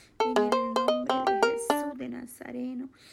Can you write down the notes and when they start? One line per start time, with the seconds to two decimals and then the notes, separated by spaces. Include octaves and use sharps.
0.20 A4
0.36 G#3
0.52 C5
0.76 C5
0.88 D#5
1.09 C4
1.27 G4
1.43 A#4
1.70 D4